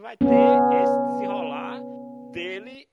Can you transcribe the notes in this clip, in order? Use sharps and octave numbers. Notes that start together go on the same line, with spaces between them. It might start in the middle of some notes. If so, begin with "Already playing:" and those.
B3 C#4